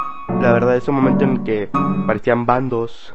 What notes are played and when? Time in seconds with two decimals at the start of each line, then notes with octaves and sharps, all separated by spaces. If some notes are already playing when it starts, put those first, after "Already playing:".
Already playing: C#6 D#6
0.28 B1 A#2 F#3 A3
1.02 G1 G2 D3 F#3 A#3
1.74 F#2 D3 G3 C#6 D#6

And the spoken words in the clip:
La verdad es un momento en que parecían bandos